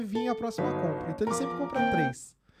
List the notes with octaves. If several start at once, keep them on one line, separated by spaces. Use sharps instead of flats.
A4
G1 F#3 D#4 B4
E2 F3 A#4 D6
D#2 A#3 C4 G5